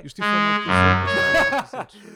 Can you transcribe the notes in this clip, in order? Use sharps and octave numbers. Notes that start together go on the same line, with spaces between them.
G#3
F#2
C#5